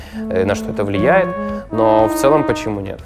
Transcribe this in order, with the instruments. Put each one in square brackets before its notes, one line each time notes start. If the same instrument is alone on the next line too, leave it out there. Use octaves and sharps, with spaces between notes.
[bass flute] A3
[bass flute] F3 [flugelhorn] C#5
[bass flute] G#3
[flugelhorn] D#4 [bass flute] E4